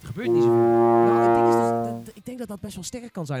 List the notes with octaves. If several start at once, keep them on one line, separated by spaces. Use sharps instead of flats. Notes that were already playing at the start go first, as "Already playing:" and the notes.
A#2 F4